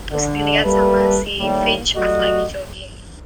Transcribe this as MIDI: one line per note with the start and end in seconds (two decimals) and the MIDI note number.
0.12 0.63 50
0.63 1.19 55
0.63 1.19 57
0.63 1.19 58
0.63 1.19 69
0.63 1.19 71
1.39 1.74 39
1.39 1.74 45
1.39 1.74 55
1.96 2.46 54
1.96 2.46 55
1.96 2.46 57
1.96 2.46 66
1.96 2.46 75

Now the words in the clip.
terus dilihat sama si Finch pas lagi jogging